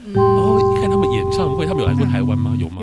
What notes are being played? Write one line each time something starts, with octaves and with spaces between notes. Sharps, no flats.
F1 A2 G3 G4 G5 C6
G2 C#3 B3 C#4